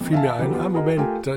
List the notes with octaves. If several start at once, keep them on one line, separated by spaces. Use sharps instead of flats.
F2 D#3
E5 F5 G#5 A5
C#3 E3 F#3 G4 A4
B3 F4 G4 F5
F#4 G#4 A#4 D#5
A3 F4 G4 A#4 G5 G#5